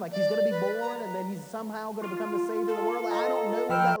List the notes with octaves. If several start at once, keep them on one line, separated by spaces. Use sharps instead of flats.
D5
B4
A#5
F4
A4
D#5 A#5
F3 G5 B5 E6 F6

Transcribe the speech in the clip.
Like, he's going to be born and then he's somehow going to become the Savior of the world. Like, I don't know what that